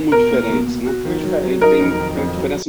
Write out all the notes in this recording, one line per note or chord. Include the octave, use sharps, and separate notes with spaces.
B2 A#4
A#3
B2
B2
F#4
D#3
F#3
F#3
D#4 A#4
F2
D#3
F2
F#3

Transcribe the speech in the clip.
muito diferentes, né? Muito diferentes. Tem, tem, tem, uma diferença